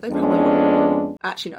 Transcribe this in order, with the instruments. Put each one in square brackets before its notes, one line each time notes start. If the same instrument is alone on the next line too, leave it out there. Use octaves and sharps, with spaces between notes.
[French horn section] F2 G#3 B3 C#4 D4